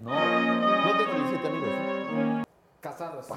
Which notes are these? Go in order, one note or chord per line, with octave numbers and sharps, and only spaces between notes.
F3 A#3 C#4 D#5
G3 C#4 D#5
F3 C4 C#5
G3 C4
D#3 A#3 C#4